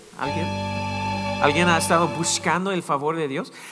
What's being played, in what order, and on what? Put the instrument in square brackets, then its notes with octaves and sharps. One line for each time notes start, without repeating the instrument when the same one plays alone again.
[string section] G1 D5 G#5 [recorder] A5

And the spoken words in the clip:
¿Alguien? ¿Alguien ha estado buscando el favor de Dios?